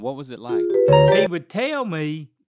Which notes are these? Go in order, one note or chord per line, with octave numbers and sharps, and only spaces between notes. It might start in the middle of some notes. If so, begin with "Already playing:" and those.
F4 G#4
G4 B4
D2 C#5 A#5
G4 D5